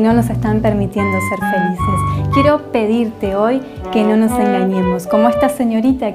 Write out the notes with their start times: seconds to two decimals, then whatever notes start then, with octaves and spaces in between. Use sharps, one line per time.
0.11 A#1 B2
0.99 G2 C6
1.42 G3 G#5
1.79 D2 G2 D3 C#6
2.33 C#6
3.81 F#3
4.28 B3
4.72 B4
5.08 D5